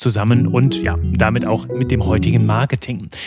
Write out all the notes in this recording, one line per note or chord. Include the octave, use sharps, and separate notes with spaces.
G#2
E3 C#4 F#4
F#3
E4 G#4
E2
C#3 F#3
F#3
B3 E4
B2
B3 F#4 B4
E2
C#3 F#3 C#4 F#4
E3
G#3 C#4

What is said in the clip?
zusammen und ja, damit auch mit dem heutigen Marketing.